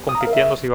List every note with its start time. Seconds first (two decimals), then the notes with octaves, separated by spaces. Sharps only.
0.09 D#6
0.15 A#5
0.21 F5
0.27 A#4
0.33 E5